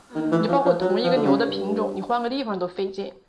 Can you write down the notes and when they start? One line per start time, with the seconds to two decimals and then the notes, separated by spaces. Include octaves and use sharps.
0.15 D#3
0.31 E3
0.48 F3
0.65 F3
0.81 F#3
1.04 F3
1.16 D3
1.25 C#3
1.47 G2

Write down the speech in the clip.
嗯，你就包括同一个牛的品种，你换个地方都费劲。